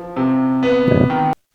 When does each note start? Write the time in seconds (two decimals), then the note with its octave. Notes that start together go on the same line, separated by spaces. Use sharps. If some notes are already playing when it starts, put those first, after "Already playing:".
Already playing: F3
0.16 C3
0.63 B3
1.10 D#3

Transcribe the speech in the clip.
Yeah.